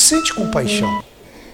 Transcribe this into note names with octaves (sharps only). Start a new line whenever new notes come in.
E6
A3
G#3
B5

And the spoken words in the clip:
sente compaixão.